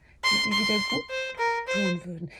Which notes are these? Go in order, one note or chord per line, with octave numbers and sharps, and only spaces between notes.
C6
C6
C5
A#4
C5